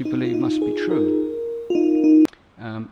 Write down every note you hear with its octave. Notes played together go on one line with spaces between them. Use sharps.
D#4
F4
D#4
G#4
A#4
F4
D#4
D#4